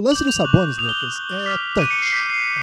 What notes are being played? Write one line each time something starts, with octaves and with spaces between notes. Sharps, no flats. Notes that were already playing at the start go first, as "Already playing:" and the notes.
D6 G6 F#7
F7
C#6 F#6
D#6 G6 F7
G7
F#7
D#6 F#6
D6 F6 B6
C#6 F#6 D#7
C#7
C7
D6 G6 B6
C7